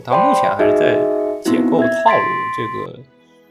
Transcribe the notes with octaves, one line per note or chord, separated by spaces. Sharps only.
C5 D5 G5 B5 C6
D#4 F#4 G#4 D#5 E5
B3 C4 D#4 E4 F#4
E5 G#6
C6 A6 B6 D7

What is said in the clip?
他目前还是在解构套路这个